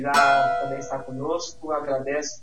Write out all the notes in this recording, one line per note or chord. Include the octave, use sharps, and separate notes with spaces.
B4 E5 F5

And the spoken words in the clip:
já também está conosco, agradece